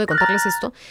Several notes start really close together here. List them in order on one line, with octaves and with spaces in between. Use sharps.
A#6 F#6 F6 A6 A#5